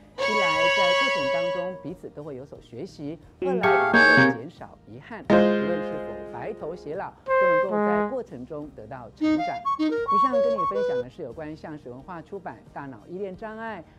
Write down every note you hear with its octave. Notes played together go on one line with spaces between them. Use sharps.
C#5 B5
F#3
A3 G4 G#4 F5 C#6
A#3 D#4 G#4 C#5 G6
C3 A#3
G#3 F4 C5
C5
G#3
D#4
F5
C#6
D#4
A#4
C#6
C#5
C#6
B4